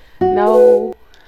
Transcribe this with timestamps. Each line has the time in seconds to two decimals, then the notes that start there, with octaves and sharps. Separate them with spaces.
0.21 F#4
0.47 A#4
0.53 B4